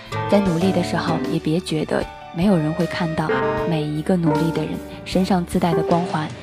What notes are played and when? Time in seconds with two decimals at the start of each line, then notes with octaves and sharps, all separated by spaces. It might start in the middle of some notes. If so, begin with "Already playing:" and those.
0.12 A2 D#3 A5 D6
0.30 A#3 D5
0.61 D2 A2 E5 F#5
1.08 D2 C3 B3 C4 D4
2.49 D#5
3.29 C3 G#3 A#3 C4 A4
3.42 D#4
4.27 D4 A#4
5.72 G4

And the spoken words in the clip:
在努力的时候也别觉得没有人会看到每一个努力的人身上自带的光环。